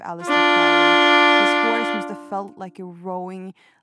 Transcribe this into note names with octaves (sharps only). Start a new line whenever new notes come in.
D4 F4